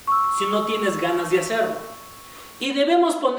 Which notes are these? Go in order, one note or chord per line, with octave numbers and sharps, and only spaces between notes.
C#6 E6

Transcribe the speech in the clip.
si no tienes ganas de hacerlo. y debemos,